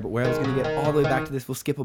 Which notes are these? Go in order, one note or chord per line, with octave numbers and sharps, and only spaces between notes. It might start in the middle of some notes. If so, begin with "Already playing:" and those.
D#3 G#3
C#3 F#3
D#3
C#3
D#3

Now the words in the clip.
But where I was gonna get all the way back to this, we'll skip a